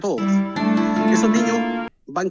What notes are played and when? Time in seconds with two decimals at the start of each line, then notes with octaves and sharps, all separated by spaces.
0.18 G3 E4
0.56 A3 D4
0.77 E4
0.96 A3 F4
1.08 D4
1.15 E4
1.36 A#3 F4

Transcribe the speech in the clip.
todos. Esos niños van